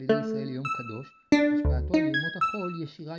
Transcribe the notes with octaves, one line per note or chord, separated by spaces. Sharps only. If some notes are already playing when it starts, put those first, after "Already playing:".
A3
E6
D4
D2
D#4
G#6
E6